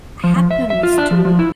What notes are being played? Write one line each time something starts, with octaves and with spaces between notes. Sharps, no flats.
F3
F3
E5
E5
F4
D4
F3
F3
E4